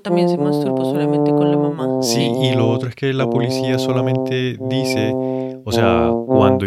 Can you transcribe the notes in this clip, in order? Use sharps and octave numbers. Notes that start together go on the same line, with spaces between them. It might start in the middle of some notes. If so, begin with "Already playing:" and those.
F3
D3
C3
D3
C3
A#2
C3
A#2
C3
C3
A#2
C3